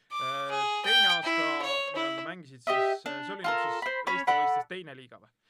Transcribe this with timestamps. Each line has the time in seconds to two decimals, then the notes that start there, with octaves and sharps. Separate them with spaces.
0.11 D6
0.51 G#4
0.85 G5
1.23 E4
1.61 C#5
1.95 E4
2.67 G4 D#5 E5
3.06 D4
3.44 F4 A4 A#4
3.82 C5 B5
4.07 C#4 C#5 B5
4.27 A4 D5 F#5 B5